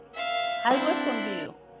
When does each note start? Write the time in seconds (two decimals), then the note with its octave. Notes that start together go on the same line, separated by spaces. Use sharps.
0.14 E5 F5
0.71 C4 D4 E4